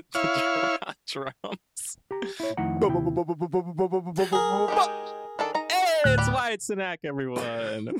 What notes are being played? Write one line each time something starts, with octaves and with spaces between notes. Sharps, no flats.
E4 C#5 F5
G4 A#5
E4 C#5
F2 D#3 A3 E4 F#5 A#5
D#2 C3 E4 G5
G#4 A#4
G#3 D#4 G4
D#3 D4 A4
D#4 A#5
D2 A2 F#6
G3 G4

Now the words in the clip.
Gerard drums. Hey, it's Wyatt Cenac, everyone.